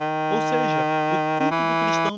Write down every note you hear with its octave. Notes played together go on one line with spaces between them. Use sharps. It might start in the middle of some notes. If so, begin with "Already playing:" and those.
D#3
D#3
E3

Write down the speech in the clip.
Ou seja, o culto do cristão